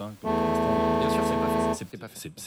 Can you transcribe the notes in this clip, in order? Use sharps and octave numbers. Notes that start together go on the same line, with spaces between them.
E2 A3